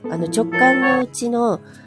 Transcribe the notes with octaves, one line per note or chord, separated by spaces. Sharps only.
B3 A4
F3 E4
F4 A4 A#4 C#5
C#5 F#5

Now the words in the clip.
あの、直感のうちの